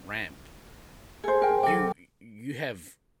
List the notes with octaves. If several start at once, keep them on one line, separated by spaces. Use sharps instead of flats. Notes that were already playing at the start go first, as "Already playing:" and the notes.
G#4 A4 C5 G#5
A#4 G5
F#3 A4 G5 D6